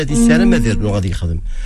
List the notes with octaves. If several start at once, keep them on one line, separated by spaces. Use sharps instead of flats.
A#3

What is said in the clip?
هذه السنة ما دير غادي يخدم.